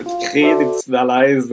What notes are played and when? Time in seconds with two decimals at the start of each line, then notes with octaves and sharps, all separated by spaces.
0.06 F4
0.41 F#4 A4 C5 D5 E5